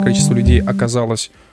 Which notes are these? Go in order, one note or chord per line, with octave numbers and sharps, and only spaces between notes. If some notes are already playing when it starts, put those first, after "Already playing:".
Already playing: G3
D3
D#2